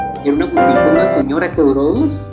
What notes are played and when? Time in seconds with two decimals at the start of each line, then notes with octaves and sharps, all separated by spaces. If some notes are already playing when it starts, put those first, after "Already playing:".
Already playing: G5
0.57 G2 F3 C4 F5
0.75 D5
0.96 E5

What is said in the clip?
era una boutique de una señora que duró